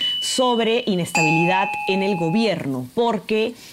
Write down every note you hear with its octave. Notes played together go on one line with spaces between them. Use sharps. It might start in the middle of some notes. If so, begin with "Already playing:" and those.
F#7
G#5 D#7 E7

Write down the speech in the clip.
sobre inestabilidad en el gobierno, porque